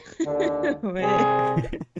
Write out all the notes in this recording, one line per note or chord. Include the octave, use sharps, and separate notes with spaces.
D#2 D3
C2 C3 G3 G#4 C5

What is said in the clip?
ouais.